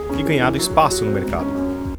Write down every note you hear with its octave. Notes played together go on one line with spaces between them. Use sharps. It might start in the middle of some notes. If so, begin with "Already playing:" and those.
Already playing: G#4
C#4
E3
E3
F#3
F#3
F#4
C4
G#2
C#4
F#2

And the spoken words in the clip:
e ganhado espaço no mercado.